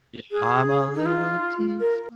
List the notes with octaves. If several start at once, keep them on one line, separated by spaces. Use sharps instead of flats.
G#4
D#4
F4
A#4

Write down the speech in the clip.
Yeah. I'm a little teaspoon.